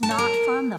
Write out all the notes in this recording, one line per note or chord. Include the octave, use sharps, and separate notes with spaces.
A5
C#5
A#4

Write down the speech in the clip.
not from the